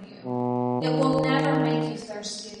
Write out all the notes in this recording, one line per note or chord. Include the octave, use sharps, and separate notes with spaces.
B2
D#3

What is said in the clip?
you. It will never make you thirsty